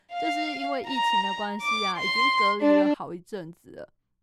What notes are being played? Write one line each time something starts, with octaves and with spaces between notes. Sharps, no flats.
F5
A#5
D6
C6
D4